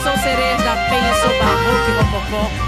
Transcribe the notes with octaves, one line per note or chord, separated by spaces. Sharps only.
G5
F5
F5
D#5
F5
G5
F5
D#5
A#4
C5
D#4 G4 A#4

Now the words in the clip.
sou sereias da penha, sou barroco e rococó,